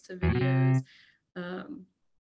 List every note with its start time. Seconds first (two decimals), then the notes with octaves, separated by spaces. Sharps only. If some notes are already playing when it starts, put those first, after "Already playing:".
0.23 E2
0.29 A2
0.35 B2
0.41 C3